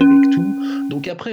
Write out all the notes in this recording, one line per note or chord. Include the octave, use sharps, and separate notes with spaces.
C#4